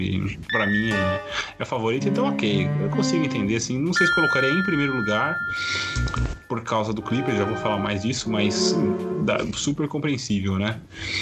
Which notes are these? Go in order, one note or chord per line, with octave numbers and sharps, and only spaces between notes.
A6 A#6
D4 G#4 D5
C#3 G#3
D3
C4
F6 A6
D#4 F#4 G#4 D#5 G5
F#3 G3 A3 F4